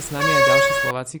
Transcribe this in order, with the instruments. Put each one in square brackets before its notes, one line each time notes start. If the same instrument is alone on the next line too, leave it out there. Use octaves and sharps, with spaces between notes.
[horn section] C#5